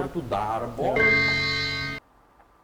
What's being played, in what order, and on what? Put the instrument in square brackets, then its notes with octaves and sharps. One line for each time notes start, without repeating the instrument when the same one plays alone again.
[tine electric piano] F#2 C#3 C#4 [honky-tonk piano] A3 G6 [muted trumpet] D#4 [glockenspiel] C7